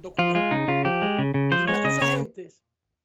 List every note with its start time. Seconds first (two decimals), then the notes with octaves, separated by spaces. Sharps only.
0.19 F3 F4
0.35 G#3 F4
0.51 C#3 D#4
0.68 C#3 F4
0.85 F3 G4
1.02 G#3
1.19 C#3
1.34 C#3
1.51 F3 C5
1.67 G#3 C#5
1.84 C#3 D#5
2.01 C#3 C#5